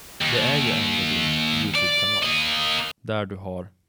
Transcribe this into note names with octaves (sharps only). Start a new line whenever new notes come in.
D#2
D5
A#3 D#5